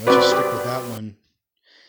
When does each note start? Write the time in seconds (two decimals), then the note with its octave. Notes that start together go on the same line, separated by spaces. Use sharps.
0.07 C4 F#4 B4 D5
0.32 G4